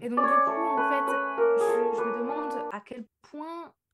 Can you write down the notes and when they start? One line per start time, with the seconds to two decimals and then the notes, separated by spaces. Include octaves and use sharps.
0.17 C#4 D5
0.24 C#5
0.31 D5
0.47 A3 C#5
0.77 C#4 B4
1.07 C#4 B4
1.37 A#3 A#4
1.61 G#4
1.67 F4 A4
1.98 A#3 B4
2.29 D4